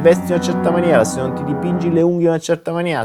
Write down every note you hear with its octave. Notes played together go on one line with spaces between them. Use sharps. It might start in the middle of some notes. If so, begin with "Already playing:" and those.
Already playing: F#2
F2
B3
F#3
D#3
F2
B3
G#3
C#3
F#2